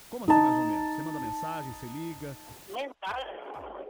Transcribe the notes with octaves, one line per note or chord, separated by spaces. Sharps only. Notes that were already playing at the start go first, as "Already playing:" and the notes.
D#4 A5